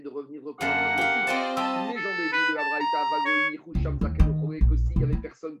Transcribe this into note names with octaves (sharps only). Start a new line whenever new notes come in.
F#2 D3 A#3 F5 F#5 A5
G4 F5
C4 F4 C5 D5 D#5 A5
G3 G4 D#5 A5 E6
A4
B4
A5
A#5
C#5
C#2
D#2
D#3
A#1
C3
E4